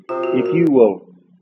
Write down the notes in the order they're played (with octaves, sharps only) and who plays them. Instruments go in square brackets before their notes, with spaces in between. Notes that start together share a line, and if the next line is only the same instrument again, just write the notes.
[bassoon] C3 [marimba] F4
[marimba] F#4
[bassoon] A#2
[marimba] F#4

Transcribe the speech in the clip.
if you will